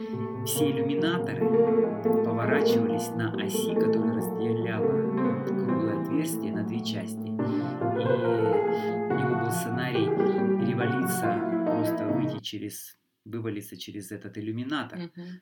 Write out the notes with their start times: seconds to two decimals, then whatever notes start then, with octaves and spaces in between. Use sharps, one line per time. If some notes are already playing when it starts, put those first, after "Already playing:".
Already playing: A3
0.13 C3
0.34 C3
0.55 C#3 A#3
0.77 C#3
0.98 F#3
1.19 C#3
1.40 F3 A3
1.54 A#3
1.63 F3 A3
1.83 A2 G#3
2.05 F3 A3
2.26 A#2
2.42 G#3
2.48 F3 A3
2.59 A#3
2.69 A#2 B3
2.90 F3
3.11 E3
3.33 G3
3.54 A2 A3
3.69 G#3
3.76 E3 A3
3.97 A#2
4.19 F#3
4.39 A#2
4.61 F#3
4.77 A#3
4.83 C#3 A3
5.04 G3
5.17 C4
5.25 C#3 B3
5.47 G3
5.68 E3 C4
5.89 E3
6.11 E3
6.33 A2
6.53 F#3
6.74 A2
6.97 A2
7.17 A2
7.39 C3 D4
7.61 F3
7.81 C3 F4
7.96 B4
8.03 C3 C5
8.10 B4
8.24 F3 A#4
8.39 A4
8.45 F3
8.53 G#4
8.67 A2 G#4
8.89 F3
9.10 C#3 F#4
9.31 F3
9.52 F3
9.73 C#3
9.95 E3 G4
10.08 G#4
10.16 G3 G4
10.38 G3
10.59 C#3
10.80 C#3 F#4
11.02 F#3
11.23 F#3 F4
11.37 E4
11.45 F#3
11.52 E4
11.66 F3 D#4
11.87 F3 E4
12.09 C#3 D#4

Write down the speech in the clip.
Все иллюминаторы поворачивались на оси, которая разделяла круглое отверстие на две части. И у него был сценарий перевалиться, просто выйти через вывалиться через этот иллюминатор, угу.